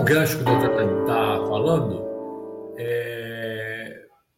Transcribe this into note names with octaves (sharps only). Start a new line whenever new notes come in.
A2 D#3 G3 C#4 C#5 A5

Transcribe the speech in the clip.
o gancho que o doutor está tá falando, é,